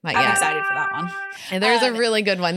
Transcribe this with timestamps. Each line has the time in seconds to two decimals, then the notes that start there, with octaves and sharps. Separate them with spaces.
0.16 G4